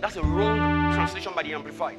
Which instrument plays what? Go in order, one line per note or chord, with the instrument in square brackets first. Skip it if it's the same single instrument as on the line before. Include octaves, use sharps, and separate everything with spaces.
[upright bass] E2 [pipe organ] D4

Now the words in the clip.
That's a wrong translation by the amplified.